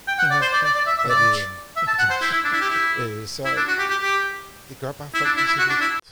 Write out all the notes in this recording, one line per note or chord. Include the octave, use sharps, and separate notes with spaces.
G5
F#5
D5
C5
D5
D5
D5
E5
E5
D5
E5
A5
F#5
C5
E4
E4
D4
E4
G4
E4
E4
D4
F#4
G4
G4
G4
E4
D4
E4
E4
F#4
D4
E4